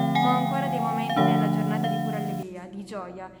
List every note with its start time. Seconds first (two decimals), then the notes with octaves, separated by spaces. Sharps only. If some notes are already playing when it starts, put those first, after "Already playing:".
Already playing: D3 F3 A3 C4 F5 G5
0.15 F#5 G#5
1.10 F5
1.16 D3 F3 A3 D4 F#5
1.84 F5